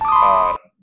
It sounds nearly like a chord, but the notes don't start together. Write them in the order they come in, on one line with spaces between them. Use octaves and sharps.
A5 D6 D#6 C6 B5